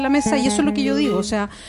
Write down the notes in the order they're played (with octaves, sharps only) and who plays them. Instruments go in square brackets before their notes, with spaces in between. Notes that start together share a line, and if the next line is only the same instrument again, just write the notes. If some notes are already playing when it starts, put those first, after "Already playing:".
Already playing: [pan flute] G#5
[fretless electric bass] A3
G#3
G#3
[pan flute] A4
G#4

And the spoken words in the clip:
la mesa y eso es lo que yo digo. O sea,